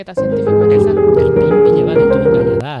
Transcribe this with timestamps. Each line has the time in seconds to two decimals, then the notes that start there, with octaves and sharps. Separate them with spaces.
0.17 G#1 C5
0.32 A#4
0.47 G#2 E3 G#4
0.61 G#4
0.76 F1 G4
0.97 G#4
1.07 E2 C3 E3
1.16 A#4
1.36 A#1 A#4
1.51 G#4
1.65 A#2 F3 A#4
1.95 C#2 A#4
2.10 C5
2.25 C3 F3 A#4
2.40 A#4